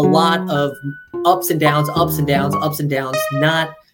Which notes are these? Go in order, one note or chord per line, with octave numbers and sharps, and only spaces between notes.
F#3
F#6
F4
C6
D#2
G2
C#6
D#5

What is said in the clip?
lot of ups and downs, ups and downs, ups and downs, not